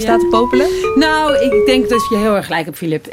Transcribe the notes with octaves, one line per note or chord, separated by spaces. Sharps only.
F4
B5
F#4
A4
C#5
G#4
C#6